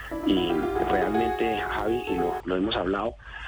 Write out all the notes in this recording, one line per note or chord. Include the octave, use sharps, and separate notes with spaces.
D4 E4
D#4 F4
E4 F#4
F4 G4
F4 G4
F#4 G#4
F#4 G#4
F#4 G#4
F#4 G#4
A4
F#4 G#4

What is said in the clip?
y realmente Javi y lo, lo hemos hablado